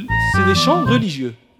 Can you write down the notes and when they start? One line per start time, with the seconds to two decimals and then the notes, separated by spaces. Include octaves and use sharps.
0.10 A1 A#5
0.34 F#2 F#3 G3 G4
0.55 E3 F3 B3 D5
0.86 B2 D#3 C5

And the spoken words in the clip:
c'est des chants religieux.